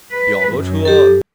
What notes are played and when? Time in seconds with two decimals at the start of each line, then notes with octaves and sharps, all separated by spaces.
0.11 B4
0.53 F#2
0.85 G4 A4